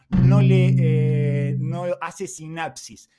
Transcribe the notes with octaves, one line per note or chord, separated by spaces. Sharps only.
C3 F#3